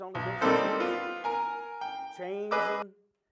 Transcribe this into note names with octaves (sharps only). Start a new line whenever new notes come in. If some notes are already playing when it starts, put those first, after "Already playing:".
B1
G3 A#3 C4 D#4 A4 C5
B3 F4
A#4 G#5
G5
G#4 B4 D#5 D6 E6